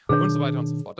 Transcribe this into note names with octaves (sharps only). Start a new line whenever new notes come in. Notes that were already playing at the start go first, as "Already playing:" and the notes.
B2 D#3 D4 G#4 C#5